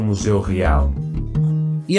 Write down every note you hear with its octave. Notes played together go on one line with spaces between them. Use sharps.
D1
G3
C#2
D#3
D1 E4
D#3